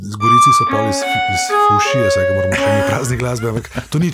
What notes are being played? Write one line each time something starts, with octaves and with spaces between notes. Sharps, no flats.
D6
C#4
F#5
G#4
C#5
C#4